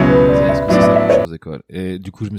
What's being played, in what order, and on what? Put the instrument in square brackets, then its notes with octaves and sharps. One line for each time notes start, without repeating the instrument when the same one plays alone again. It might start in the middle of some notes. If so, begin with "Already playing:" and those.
Already playing: [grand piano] C#2 B2 F#3 C#4 E4
[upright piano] B4
D5
E5
[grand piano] A2 F#3 B3 D4 [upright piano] E5
[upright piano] E5
E5
C#5